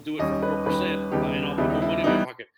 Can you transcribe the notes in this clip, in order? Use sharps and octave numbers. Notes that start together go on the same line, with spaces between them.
D#2 D#3 G3 C#4 D#5
B4
D#2 D#3 G3 C#4 B4
D#2 C#3 G3 B3 D#4 G4
D#2 C#3 G3 B3 D#4 E4
D#4
E4
E3 G3 B3 D#4